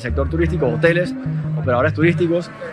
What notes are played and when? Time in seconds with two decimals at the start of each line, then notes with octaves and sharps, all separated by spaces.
0.09 D#2
0.29 D#2
0.48 D#3
0.67 D#3
0.86 D#3
1.06 C4
1.26 D#3
1.44 D#3
1.64 G#2
1.83 G#2
2.02 D#3